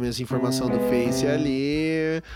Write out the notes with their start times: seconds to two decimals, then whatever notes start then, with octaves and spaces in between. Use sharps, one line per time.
0.30 C3
0.68 G#3 B3
1.05 C3